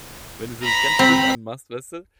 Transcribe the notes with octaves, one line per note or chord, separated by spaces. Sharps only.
A#5 B5
C4 B5